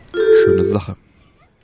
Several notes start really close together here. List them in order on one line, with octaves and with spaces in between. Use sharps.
F4 A4 G4